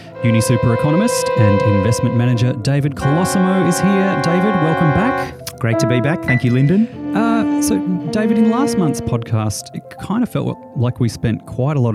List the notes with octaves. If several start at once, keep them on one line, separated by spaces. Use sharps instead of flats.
B4 C5
C#4 F#4 C5 G5
E4
B6
D4
A#3